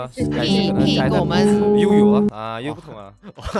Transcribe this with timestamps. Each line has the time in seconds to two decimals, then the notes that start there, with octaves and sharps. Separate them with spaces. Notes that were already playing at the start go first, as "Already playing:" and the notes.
0.20 D2
0.48 G3
0.77 D2
1.04 D2
1.33 G#3
1.62 G#3
1.90 G#3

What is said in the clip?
可以可以跟我们又有了啊，又不同啊。